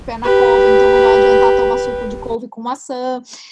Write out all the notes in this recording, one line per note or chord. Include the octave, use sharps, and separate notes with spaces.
G4 B4